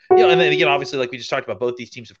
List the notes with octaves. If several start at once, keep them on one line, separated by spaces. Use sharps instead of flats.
F#4 F#5